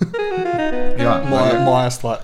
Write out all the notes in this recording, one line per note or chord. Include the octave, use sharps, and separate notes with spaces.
A#4
G#4
F#4
F4
D#4
B3
C#4
C#4
F4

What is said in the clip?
Ja, Moja, verje, moja stvar.